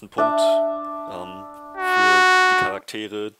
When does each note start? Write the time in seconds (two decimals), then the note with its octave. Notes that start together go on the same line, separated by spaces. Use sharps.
0.18 D4 E5
1.77 F#4